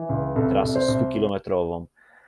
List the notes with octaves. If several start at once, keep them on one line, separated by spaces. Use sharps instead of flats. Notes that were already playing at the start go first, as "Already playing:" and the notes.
Already playing: E3
C#2
C2 A4
C2
C5
C2